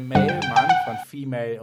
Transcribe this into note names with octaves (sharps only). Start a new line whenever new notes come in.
G2 D3 G3 F#5
G5
G5
G5
F#5